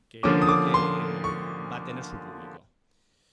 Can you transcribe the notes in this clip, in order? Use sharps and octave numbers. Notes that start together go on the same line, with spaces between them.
D3 F3 A#3 C#4 D6
D#6
D6
C6
C#6